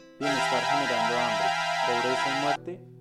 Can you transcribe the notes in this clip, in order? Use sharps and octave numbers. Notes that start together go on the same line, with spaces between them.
E5 F5 G5 G#5 A#5 B5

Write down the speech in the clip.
bienestar generando hambre, pobreza y muerte